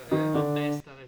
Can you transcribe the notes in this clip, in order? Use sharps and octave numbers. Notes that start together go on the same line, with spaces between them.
D#3 D#4
D3 D4